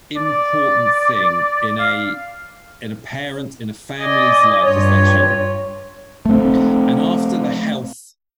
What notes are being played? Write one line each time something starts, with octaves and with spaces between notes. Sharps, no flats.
D5
F5
D5 D#5 G#5
G2 F4 C#5
A3 C4